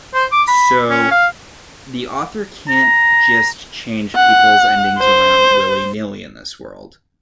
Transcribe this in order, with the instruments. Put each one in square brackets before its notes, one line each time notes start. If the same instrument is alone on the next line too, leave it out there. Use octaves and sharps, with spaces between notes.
[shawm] C5
D6
B5
C#4
F5
A#5
[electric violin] F#5
C5